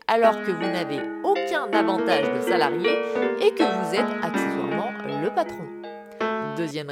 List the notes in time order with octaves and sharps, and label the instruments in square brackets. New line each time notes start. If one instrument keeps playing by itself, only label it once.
[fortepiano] G#3 [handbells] B3
[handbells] E4 A4 D5 G5
E4
G4 C5 F5
[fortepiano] A3 [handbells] E4
[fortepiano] A#3
[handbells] A4 C#5
[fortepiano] B3
[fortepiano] A#3 [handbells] F4
[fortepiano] A#3 [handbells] A4 D5
[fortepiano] B3
[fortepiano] A#3 [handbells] G4
[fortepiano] A3 [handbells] B4 D5 F#5 A5
[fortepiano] G#3 [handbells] A#3
[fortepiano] G3 [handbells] C#4 F4 A4
[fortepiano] G#3 [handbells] G#4
[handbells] B4 E5 G#5
F4
A#4 D#5 G#5
[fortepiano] A3 [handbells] F#4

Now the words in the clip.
alors que vous n'avez aucun avantage de salarié et que vous êtes accessoirement le patron. Deuxième